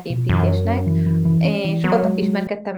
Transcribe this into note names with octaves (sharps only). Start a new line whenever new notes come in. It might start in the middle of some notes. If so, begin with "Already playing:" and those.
B2
F#2 E3
C#4
C#4
E3
E3
E3
C#4
E3
F#3 B3
G#3
G#3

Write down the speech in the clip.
építésnek, és ott ismerkedtem